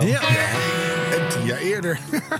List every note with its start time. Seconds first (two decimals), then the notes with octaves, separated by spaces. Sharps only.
0.22 G3 D#4 E4 C#5
0.54 E3 F3 F#4 B4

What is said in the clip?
Ja. En tien jaar eerder.